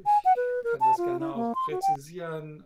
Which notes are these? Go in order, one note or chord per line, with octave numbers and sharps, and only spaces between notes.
G#5
F#5
B4
A#4
A5
F4
E4
A#3
C6
F#4
G5